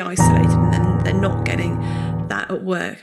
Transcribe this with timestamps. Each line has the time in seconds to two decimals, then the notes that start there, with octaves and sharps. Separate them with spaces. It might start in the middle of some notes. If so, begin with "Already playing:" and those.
0.18 D1 E2 A#5